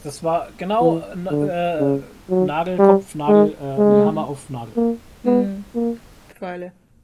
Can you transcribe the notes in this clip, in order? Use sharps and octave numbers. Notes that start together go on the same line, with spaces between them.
E3
D3
C#3
F#3
G3
G#3
G#3
A#3
B3
A#3